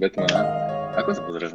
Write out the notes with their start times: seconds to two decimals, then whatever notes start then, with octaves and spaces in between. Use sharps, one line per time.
0.18 D#3 G#3 D#5
0.35 F5
0.43 D#5
0.69 C#5
0.93 C#5
1.11 C#5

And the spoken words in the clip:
Batmana, ako sa pozrieš